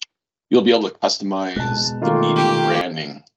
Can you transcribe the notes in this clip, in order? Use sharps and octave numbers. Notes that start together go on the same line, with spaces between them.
B2 G#3 A5 F#6
D#3 A3 A#3 F4
G4